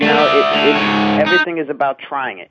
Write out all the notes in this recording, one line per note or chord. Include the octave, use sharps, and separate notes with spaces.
A3 A#3
D5 E5
D3 A3
G#2 C#5
D#4